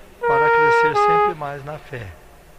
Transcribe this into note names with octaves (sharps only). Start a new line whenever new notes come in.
A#4
G#4